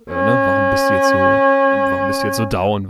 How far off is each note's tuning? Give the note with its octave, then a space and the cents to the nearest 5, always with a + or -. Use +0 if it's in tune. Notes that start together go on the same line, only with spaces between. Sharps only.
C#4 -25